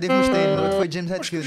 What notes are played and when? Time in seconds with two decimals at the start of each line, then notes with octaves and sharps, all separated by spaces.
0.09 C4
0.33 G3
0.56 G3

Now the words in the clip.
Dave Mustaine, no outro foi James Acho que eu Hetfield.